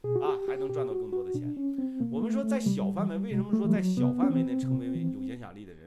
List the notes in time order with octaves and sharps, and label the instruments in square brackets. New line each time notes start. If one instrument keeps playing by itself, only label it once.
[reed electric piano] B2 G#4
F#4
G4
G4
B2 G4
F#4
F#4
B2 D4
C#4
C4
B2 A#3
A3
A3
C3 G3
E3
C3 G#3
A3
E3
G3
F#3
C3 B3
C#4
E3 C4
C3
E3